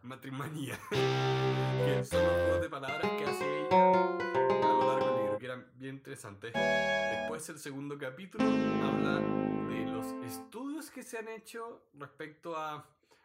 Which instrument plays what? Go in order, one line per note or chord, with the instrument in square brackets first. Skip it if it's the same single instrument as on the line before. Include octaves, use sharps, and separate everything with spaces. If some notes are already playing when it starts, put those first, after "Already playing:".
[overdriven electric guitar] C3 G3 [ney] G4
[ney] B4
[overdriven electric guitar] F2 [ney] C5
[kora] F5
G#3
F#4
C5
F#3
F4
B4
C3
G#3
D#4
C4
C4
[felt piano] D#2 G3 B4 [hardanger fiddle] C#5 [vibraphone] E5 [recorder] G#5
[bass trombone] G#1 [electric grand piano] A3 C4